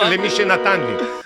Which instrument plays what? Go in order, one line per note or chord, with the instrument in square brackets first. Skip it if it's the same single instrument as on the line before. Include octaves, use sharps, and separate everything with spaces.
[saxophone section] A#3 B3 D#4 F#4 A#4